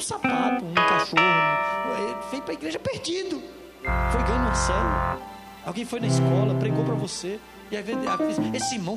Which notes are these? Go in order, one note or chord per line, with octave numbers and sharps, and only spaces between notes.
B3 C4
E4 G#4 B4 C#5 D#5
D5 E5 A#5
A#1 F2 C3 F3 C7
C3 E3
D#3
C4
D6
D#4
A2
G5